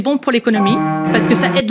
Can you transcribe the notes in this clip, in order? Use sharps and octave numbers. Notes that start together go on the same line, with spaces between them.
G3 G5 C#6
D#3
F3 F#3